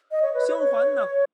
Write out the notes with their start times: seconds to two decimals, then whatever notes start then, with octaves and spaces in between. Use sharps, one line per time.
0.11 D#5
0.22 C#5
0.34 B4
0.47 C#5
0.59 C#5